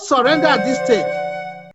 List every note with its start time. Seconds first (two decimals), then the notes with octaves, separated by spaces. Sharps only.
0.24 D3 E3 F3 D4 C5 D5 F#5